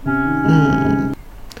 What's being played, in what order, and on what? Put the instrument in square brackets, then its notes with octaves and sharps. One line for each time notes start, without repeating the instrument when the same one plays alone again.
[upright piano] C3 [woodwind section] C#4
[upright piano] D#3
C#2
C3
C#2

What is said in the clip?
嗯，